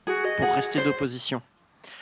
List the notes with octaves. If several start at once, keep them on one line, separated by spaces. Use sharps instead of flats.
F#4 G#4
D#5
G#4 F#5
C5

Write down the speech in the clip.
pour rester d'opposition.